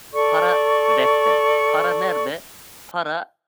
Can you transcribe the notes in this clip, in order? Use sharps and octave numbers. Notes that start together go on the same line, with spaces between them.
A4 D5 C#6